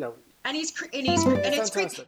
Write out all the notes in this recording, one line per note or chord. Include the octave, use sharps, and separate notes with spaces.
F4
E4
C4
D5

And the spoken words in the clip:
know and he's cre- and he's, cre- and it's creepy.